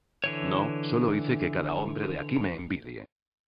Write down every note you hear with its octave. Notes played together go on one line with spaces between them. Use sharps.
D3 E3 C#5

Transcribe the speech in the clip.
No, solo hice que cada hombre de aquí me envidie.